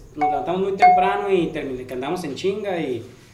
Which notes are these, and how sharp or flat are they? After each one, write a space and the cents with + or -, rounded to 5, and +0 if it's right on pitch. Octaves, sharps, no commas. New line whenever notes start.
F#5 +20
F#5 -30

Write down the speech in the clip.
nos levantamos muy temprano y que andamos en chinga y,